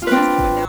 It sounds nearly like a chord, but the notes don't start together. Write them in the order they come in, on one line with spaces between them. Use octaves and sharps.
F4 B4 C4 D4